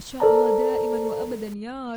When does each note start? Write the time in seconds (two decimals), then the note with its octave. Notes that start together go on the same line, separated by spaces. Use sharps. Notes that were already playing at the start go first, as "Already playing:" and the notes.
0.20 A4 A#4 C5 D5 A5 A#5